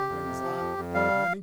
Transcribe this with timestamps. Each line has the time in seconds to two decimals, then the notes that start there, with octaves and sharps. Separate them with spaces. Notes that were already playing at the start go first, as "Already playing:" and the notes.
Already playing: G4
0.09 F2
0.26 C3
0.43 F3
0.60 F2
0.77 F2
0.94 G3 F5